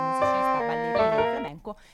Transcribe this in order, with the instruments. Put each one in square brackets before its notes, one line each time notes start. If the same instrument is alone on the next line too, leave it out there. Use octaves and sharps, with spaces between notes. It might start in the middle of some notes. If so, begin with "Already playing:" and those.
Already playing: [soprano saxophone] C4
[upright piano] D5
[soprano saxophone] A#3
[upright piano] D5
[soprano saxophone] A3 [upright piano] E5
[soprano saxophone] A3
[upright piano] A#4
[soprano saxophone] A#3